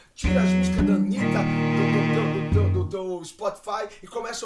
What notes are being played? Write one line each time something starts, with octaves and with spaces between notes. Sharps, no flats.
E2 F#3
G3 D4
A#2 D#3
F#2